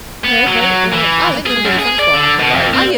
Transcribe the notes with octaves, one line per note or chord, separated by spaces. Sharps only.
B3
F#3
F#3
E3
G#4
F#2
G#4
D5
D3
B2
F2
C4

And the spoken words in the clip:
Bez, bai. Eh, Ah, lehen esan du gizonezko aktore. Bai, bai, Ai, bai.